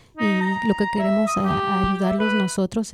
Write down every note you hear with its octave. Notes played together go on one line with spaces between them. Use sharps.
D#4
A#5
E5
D#6
G4
E5
B4